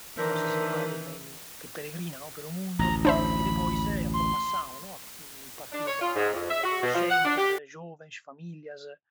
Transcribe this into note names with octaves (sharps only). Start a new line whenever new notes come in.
D#3 E3 D4 A#4 C5 E5
A1 D2 A#5
D4 C5 E5 B5
C6
D4
C#5
F4
G#2
F2
E5
F#4
B2
F3
F#5
D4
G4